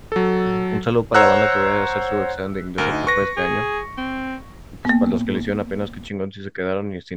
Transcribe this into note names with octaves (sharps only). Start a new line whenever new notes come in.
F#3 A4
C5 C#5 F#5 A#5 E6 F#6
D2 A#4
D#4
B4 C#6 A#6
G#4
C4
A#3 B3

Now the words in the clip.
Ajá. Un saludo para la banda que vaya a hacer su examen de ingreso a prepa este año. Y pues para los que le hicieron apenas que chingón si se quedaron y si